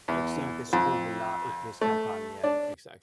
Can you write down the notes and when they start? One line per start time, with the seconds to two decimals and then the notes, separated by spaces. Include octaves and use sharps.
0.08 E2
0.73 F2
1.81 A3
2.44 D4